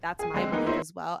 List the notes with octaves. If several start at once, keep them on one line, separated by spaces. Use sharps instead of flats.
G#4 G#5
D3 G#3 C4
E3 A#3 B3 D#4 B4
D#4 E4 C5 C#5 D#5 E5